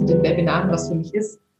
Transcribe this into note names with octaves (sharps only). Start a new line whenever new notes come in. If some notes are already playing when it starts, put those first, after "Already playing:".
Already playing: E2 D3 G3
B4
B4
C5
E5
E5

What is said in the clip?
mit den Webinaren was für mich ist,